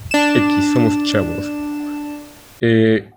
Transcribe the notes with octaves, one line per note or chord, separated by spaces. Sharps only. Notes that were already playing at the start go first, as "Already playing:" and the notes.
D4 E7